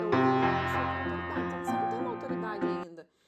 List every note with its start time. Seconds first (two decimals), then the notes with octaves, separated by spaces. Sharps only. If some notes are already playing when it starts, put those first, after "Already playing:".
Already playing: F3
0.12 C3
0.42 F2
0.73 F2
1.05 F3
1.36 F3
1.67 A#2 G5
1.99 F3
2.29 F3
2.61 F3